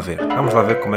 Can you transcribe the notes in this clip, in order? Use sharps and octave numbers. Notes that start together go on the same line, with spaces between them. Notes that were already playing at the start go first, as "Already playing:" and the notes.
A3 D4 G#4 D5
F5 F#5 A#5 B5 E6 C7
F4 A4 B4 C#5 E5 F#5
B4 F5
C5 B6 C#7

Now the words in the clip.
ver. Vamos lá ver como